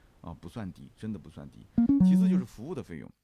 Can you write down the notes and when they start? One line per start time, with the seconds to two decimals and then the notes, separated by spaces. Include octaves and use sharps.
1.78 A#3
1.89 C#4
2.00 F#3